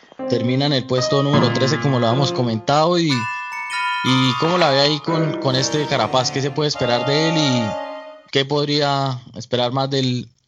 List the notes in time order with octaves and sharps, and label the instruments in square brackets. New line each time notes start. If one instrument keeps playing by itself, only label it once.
[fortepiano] C4
D#5
A#2
F3
[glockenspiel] B5 D6 F#6 A6 C7 E7
A#5 C#7
B5 F6 A6 A#6 D#7 G7
A#5 C6 D6 D#6 C7
C#6 D#6 F7
G#5
[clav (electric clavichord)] E3 G3 D#4 [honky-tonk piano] F4 B4 E5
[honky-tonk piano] F2 [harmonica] C#4 D4 A#5 [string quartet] A#4 G6
[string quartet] D3 C4 F4 [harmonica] F#4
[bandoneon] C#4 D4 C6 [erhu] D#5 [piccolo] F5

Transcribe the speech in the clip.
termina en el puesto número 13 como lo hemos comentado y ¿Y cómo la ve ahí con, con este Carapaz? ¿Qué se puede esperar de él y qué podría esperar más del,